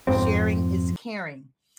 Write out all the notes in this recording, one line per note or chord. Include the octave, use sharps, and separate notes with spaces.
F2 G#2 C4